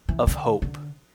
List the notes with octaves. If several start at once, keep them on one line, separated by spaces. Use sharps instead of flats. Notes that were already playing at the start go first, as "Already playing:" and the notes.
E3
D3
D3